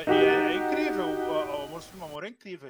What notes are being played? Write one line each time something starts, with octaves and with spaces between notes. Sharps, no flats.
D#4 F#4 G4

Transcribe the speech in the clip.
E é, é incrível, o, o Amor Sublime Amor é incrível.